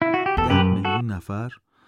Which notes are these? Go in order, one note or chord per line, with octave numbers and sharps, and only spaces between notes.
E4
F#4
G4
E2 A4
F#2 G4 B4
F#4 A4